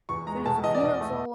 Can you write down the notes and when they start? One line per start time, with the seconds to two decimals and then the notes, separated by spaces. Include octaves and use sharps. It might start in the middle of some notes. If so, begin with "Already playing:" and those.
0.09 E2 C#6
0.27 G#3 A#5
0.46 B2 A5
0.64 E2 D#5
0.75 D5
0.83 B2 D#5
1.01 A3